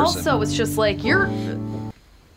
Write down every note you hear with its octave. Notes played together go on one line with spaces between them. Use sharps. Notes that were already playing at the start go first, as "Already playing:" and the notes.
Already playing: G1 F2 D3 A3
G1 G2 D3
A2 G3 D4 A4